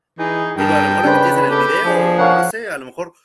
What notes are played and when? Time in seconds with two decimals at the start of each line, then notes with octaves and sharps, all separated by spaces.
0.19 E3 D#4 G#4
0.58 G2 A#4 G5 A5
1.05 C#3 D4 B4 C5
1.51 G4 A4
1.84 F3 D4 G#4
2.18 A#4 C#5 F5 F#5